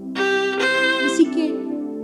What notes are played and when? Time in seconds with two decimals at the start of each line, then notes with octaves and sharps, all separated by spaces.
0.15 G4
0.60 C5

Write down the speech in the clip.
Así que